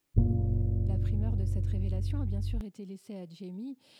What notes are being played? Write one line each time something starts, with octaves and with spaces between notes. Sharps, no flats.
F#1 A#2 A#3